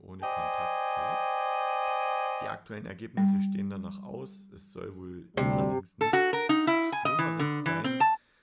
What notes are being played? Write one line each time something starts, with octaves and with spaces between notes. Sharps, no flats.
C5 D5 D#5 G5 G#5
G3
D2 C3 G3
A4
F#4
A#4
D#4
E4
G#5
D#5
E3
D3
E3
C4
A5